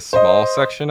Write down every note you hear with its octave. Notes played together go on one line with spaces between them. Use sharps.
C5 D#5